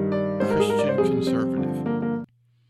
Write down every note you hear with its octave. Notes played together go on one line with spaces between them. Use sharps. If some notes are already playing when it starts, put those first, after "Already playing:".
Already playing: G2 D#3 G3
D5
G#2 G3 C5
A#4
G#4
A#4
D5
C5
F2 C3 G3 G#4
C4
G2 D3 F3
A#3
A#3